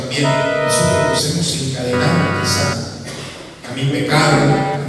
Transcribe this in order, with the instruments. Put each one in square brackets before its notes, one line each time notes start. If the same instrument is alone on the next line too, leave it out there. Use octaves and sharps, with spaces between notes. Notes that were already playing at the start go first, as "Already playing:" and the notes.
[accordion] A#4 B4 D#5 E5
[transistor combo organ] G2 F#4 C#5 D#5 B5 F6
[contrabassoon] D3
[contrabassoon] F1 [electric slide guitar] F4 A#4
[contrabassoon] G#1
[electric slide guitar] D5 G5